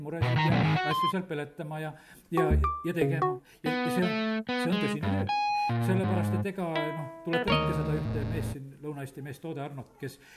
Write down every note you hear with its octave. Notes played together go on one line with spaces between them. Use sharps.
B2
D#3 A#5
B1 D3
D#3 G#4
F#4
C6
F#4
D2
D6
C#3
F#4
B3
A3
B3
G#3
G2
G#5
A#2
G#2
E4
B3
D2 D#3 A#4 C#5 D#5
E1 A2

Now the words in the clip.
muresid ja asju seal peletama ja, ja, ja tegema ja, ja see on see on tõsine töö. sellepärast, et ega noh, tuletan ikka seda ühte meest siin, Lõuna-Eesti meest Toode Arnot, kes,